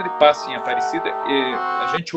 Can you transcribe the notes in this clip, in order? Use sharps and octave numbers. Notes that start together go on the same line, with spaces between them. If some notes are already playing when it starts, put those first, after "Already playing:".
Already playing: A#3 D#4 F#4
A3 D#4 G4
F#5
G5
A#5
C4 F#4 C6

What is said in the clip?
ele passa em Aparecida, a gente